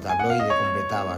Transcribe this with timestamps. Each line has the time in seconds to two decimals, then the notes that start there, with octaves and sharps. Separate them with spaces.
0.09 G#5
0.19 F#5
0.30 F5
0.40 D#5
0.50 C#5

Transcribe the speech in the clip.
tabloide completaba